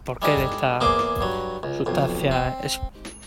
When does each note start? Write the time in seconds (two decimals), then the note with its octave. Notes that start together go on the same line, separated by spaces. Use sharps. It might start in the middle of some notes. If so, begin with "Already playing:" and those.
0.22 G3 G#3 D4 A4
0.80 E2 A#3 G#4 C5 D6
1.21 G2 F#3
1.63 C#2
1.86 B1 F2
2.31 C4